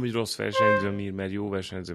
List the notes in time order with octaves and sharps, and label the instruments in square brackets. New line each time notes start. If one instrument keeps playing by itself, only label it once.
[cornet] C5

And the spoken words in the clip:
hogy rossz versenyző, mert jó versenyző,